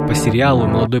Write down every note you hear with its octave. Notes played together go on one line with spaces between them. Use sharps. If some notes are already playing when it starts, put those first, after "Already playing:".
Already playing: D#2 D3
F2 C3 E3